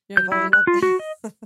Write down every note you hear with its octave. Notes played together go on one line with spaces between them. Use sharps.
G6
E4
F#6
F4
F#4
D#5